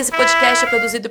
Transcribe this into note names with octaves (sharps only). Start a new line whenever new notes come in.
E4
F5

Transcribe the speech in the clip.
esse podcast é produzido